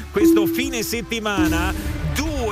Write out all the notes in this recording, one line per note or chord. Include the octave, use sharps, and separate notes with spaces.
E4
D#4